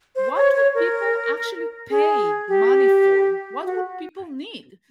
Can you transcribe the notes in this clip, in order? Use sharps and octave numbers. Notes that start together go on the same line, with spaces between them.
C5
C#5
C#5
A#4
G#4
G4
F#4